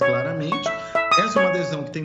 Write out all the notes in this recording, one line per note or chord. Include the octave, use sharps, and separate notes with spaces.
C#5
C#6
E5
E5
D#6
C#5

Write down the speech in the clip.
claramente. Essa é uma decisão que tem